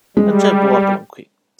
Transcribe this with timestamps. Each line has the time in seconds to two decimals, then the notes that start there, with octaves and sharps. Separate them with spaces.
0.17 G3 G#3